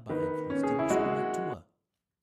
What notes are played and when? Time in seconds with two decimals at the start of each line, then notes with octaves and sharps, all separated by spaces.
0.09 D#3 B4
0.50 C#4
0.63 G#4
0.79 E4
0.90 G#3 F#4